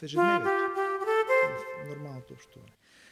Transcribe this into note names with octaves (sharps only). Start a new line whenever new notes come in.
F4
G4
G4
G4
A4
C5